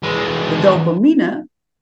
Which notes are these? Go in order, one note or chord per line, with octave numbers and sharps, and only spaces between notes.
E3 G#3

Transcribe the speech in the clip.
De dopamine